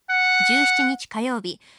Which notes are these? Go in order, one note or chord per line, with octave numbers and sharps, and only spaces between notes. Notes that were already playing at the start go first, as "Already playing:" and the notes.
F#5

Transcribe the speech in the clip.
17日火曜日、